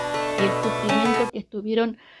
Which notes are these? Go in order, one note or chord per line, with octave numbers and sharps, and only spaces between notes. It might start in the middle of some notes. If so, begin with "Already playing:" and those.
Already playing: B2 D4
A3
B2
A3
A3 C#4
B3
B2